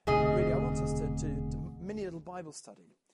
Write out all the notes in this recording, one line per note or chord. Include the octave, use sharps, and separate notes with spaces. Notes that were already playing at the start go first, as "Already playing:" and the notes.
E1 D2 G#2 C3 G#4 D#5